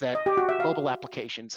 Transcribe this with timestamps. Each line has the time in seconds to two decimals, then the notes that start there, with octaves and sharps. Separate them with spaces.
0.15 D#5
0.26 G4
0.37 F#4
0.49 E5
0.60 F5